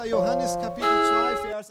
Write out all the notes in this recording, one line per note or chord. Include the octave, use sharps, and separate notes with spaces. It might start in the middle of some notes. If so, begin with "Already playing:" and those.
F3 C#5
E4 G#4 E6